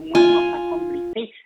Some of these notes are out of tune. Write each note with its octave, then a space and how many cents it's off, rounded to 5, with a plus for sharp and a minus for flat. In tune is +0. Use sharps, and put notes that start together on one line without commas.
F4 +0 G#5 +0